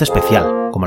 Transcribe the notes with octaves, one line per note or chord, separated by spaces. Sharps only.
F2 G#4
F3 A#3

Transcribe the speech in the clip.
especial, como